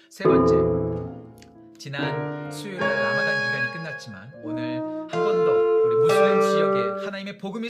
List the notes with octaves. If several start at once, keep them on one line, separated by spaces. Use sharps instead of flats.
A#1 E2 E3 C4 F#4 A4
D3 A#4
G#3 A#4 C#5 G#5
D#4
F4 A4
G3